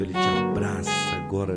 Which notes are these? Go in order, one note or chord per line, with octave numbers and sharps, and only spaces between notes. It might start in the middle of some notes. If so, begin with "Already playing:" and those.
Already playing: F#3
F#3 F#4
A#3
G#3
G#4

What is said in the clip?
ele te abraça agora